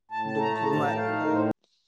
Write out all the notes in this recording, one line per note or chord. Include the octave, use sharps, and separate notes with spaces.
A2 A5
A3 A5
A#5
A2 A5
A#5
A2 A5
A3 G5
F5
D#4
A2 A#4
C5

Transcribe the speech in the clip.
Donc, Ouais. euh,